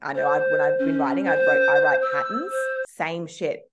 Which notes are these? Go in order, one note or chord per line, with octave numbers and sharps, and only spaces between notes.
C5
C#4
C5
E6
C5